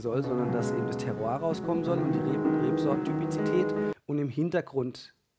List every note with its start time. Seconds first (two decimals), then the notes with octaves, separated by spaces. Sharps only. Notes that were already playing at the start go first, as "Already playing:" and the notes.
0.11 C#3
0.24 B2
0.38 C#3
0.49 F#3
0.58 G#3
1.51 F#3
1.63 E3
1.74 F#3
1.86 C#3
1.97 D#3
2.08 E3
2.14 F#3
2.29 G#3
2.45 D#3
2.68 E3
2.86 E3
2.91 F#3
3.07 D#3
3.23 E3
3.38 G#3
3.76 G#3